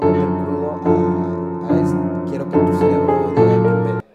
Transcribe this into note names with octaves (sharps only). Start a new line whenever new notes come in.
F#2 D3 F3 A4
F#2 D3 F3 A4
F#2 D3 F3
F#2 D3 F3 A4
A4
G#4
A#2 F#3 A4
A#4